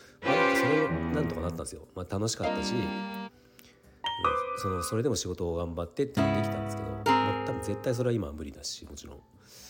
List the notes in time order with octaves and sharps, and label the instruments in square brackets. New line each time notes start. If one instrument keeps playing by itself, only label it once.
[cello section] C#4 F4 G4 B4 C5
E2
[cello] G3 [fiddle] A#3 [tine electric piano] C4 D4 F4 [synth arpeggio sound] A#4 D#5 F5
[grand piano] A#5 G7
B4 C5 D6 D#6
[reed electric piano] G#2 [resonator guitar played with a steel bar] C#3 B3 E4
[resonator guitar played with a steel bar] C4 G#4 A#4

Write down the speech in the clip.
まあなんかそれもなんとかなったんですよ。まあ、楽しかったし、うん、そのそれでも仕事を頑張ってっていうのはできたんですけどもう多分絶対それは今は無理だしもちろん。